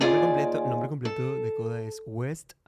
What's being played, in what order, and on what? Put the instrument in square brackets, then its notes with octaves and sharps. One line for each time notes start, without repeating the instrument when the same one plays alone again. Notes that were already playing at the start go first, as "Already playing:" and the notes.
[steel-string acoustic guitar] D#2 F4 G#4 D5 G#5
A4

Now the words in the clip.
nombre completo, el nombre completo de Koda es West